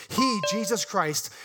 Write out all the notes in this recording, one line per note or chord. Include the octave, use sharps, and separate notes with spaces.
C6
D5